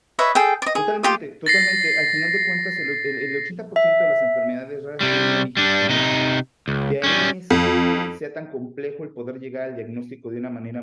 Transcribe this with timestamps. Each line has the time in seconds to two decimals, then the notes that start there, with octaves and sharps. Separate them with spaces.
0.19 B4 C#5 D#5 E5
0.35 G#4 A4 G5
0.62 D5 D#5
0.75 G#4
1.03 F4 G4 D#6
1.46 A6 A#6 C7
3.76 E5
5.01 C3 G3
5.57 G3 D4
5.89 C3 D#4
6.68 C#2
7.03 G3 C#4
7.50 F2